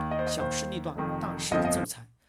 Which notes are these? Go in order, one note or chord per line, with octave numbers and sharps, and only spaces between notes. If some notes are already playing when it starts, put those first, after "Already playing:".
Already playing: D#2 D#3
D#5
C5
D#5
D#2 D#3 C5
F1 F2 D#3
G1 F2 F3 D#5
D#5